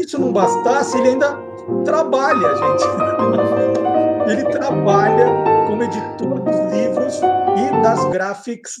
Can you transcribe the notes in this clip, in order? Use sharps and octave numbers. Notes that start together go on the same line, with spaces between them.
A#2 F#3 A#3
A#4 A#5
A#4 A#5
C5 C6
A#2 G3 C4
D#6
D5 D6
C5 C6
D5 D6
D#5 D#6
A2 G3 A#3 C5 C6
D5
D5
C5
D5
F#5
D#4 D#5
D5
D5
D#3 G3 C4 D#4 D#5
G4 G5
A4 A5
A#4 A#5
A4 A5
C3 F#3 C4
D#4 D#5
C5
D5
F#4 F#5
G4 G5
D3 F#3 A#3 A4 A5
C5 C6